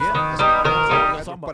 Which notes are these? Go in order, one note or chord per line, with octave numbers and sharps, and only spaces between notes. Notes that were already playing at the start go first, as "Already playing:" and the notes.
Already playing: B4
D#3
G3 B3 D#4
D#3 A#4
G3 B3 D#4